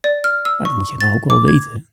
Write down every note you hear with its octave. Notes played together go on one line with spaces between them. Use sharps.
D5
F6
E6
C#6
A6
D6
G#6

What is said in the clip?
Maar dat moet je nou ook wel weten.